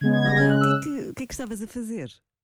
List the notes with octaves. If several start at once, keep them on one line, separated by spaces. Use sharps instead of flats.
C#3 G#3 B3 G#6
G#6
A#6
C#3 G#3 C#4 G#6
F#6
E6